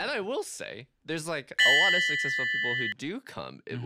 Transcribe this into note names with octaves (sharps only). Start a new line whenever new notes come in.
A6 B6 F#7 G7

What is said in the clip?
And I will say, there's like a lot of successful people who do come Mm-hmm.